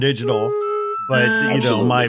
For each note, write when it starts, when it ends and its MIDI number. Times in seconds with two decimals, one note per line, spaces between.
0.23 0.92 68
0.61 1.11 88
1.13 1.62 57
1.13 1.47 91
1.60 1.81 82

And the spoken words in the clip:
digital but you Absolutely. know my